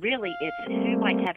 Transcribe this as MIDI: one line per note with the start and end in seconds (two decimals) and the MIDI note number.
0.21 0.64 77
0.64 1.24 55
0.64 1.24 57
0.64 1.24 58
0.64 1.24 60